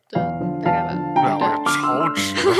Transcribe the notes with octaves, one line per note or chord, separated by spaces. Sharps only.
E2 F5
D3 F3
E2 F5 A5
D3 F3
D3 G5 A#5
A3 D4 A5 C6
D3 D6 F6
C6 E6
A3 D4
C6 E6
G2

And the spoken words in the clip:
对大概吧，对啊，嗯我是超值。